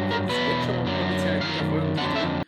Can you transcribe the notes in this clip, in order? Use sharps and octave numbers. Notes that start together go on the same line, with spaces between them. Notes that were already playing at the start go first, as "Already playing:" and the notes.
Already playing: G2 F#3
A#4
E2 B2 F#3 B4
F#2 D3 F#3
F#2 D#3 F5
F2 D3 F#3 F#5
E5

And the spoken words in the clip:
Jetzt, jetzt schon mal ein potenziell guter Folgentitel.